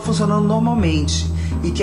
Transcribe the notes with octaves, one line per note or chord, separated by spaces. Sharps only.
F#2 E3 G#3
E2 D#3 G#3
D#2 D#3 A3 C4